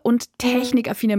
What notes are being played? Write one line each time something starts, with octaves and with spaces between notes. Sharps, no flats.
B3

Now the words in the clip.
und technikaffine